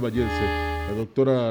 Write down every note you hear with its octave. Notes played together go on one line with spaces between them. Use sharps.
D#2 D4 G#4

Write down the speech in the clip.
Vallense, la doctora